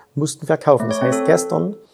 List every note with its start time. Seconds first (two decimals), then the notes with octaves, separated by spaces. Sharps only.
0.80 A3
0.91 C#5
1.01 C4
1.12 A4